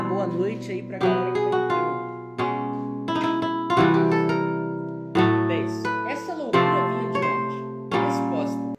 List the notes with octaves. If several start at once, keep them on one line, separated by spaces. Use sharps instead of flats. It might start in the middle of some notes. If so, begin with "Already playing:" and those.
Already playing: B2 G3 C4 E4
B2 F#3 B3 G4
G#4
F#4
F4
B2 G#3 C#4
E4
D#4
E4
E4
F4
C3 E3 G3 F#4
G4
A4
A#4
A2 F#3 A3
B4
C3 F3 A3 C4
C#5
C5
A#2 G3 A#3 C#4